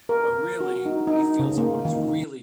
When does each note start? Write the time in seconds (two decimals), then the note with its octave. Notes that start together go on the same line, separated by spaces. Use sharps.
0.09 A#4
0.61 F#4
0.86 D#4
1.07 D#4
1.39 C#3
1.58 A#3
1.85 D#3